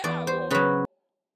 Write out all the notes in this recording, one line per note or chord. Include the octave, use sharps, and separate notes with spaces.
E2 D5
C5
C#3 F#3 B4